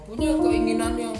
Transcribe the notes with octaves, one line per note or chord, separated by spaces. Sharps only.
D#4
F4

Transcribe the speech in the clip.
punya keinginan yang